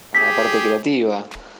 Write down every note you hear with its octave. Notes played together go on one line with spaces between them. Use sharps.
G4 G#4 B6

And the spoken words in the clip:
la parte creativa